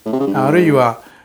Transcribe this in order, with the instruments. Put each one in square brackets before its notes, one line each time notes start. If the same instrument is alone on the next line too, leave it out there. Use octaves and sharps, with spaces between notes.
[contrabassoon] A2
C3
C#3
G2
G#2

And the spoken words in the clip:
あるいは、